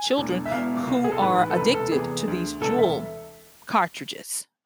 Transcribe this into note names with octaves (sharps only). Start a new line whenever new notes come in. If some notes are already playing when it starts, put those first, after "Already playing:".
Already playing: G#5
E1 E2 D3
E5
E1 E2 B2 F5
C2 B2
G#4
A4
A1 G#2 E3 B4
B4
A4
E1 D2 C3 B4
A4
F1 E2 C3 E3 G#4
D2 D3
E1 D2 C3 E3 A4
E5